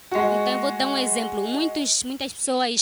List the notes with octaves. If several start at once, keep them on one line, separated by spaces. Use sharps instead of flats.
G#3 F#4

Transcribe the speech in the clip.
Então, eu vou dar um exemplo. Muitos, muitas pessoas